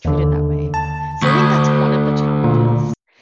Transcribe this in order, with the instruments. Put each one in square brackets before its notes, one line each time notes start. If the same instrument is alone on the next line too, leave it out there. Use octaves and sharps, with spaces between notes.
[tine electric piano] D#2 D3
A5
[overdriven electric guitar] D2 [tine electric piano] C#6 D#6
[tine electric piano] A#2